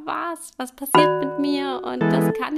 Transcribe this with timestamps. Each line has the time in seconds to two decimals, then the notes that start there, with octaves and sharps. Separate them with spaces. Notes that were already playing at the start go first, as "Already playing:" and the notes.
0.95 F#4 D5 B5
2.01 E3 G#3 B3 A4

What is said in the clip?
was, was passiert mit mir und das kann